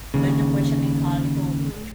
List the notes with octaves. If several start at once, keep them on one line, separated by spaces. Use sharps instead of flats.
D#2 G#2 C#3